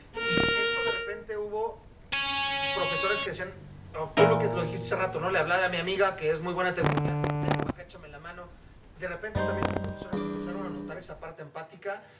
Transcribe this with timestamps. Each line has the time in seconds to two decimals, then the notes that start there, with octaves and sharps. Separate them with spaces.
0.19 A#4
2.13 C#5 G#5
4.17 A#2 E3 A#4
6.82 D3
9.35 F#2 G3 G#3 D#4 C5
10.13 E2 G3 D4 D6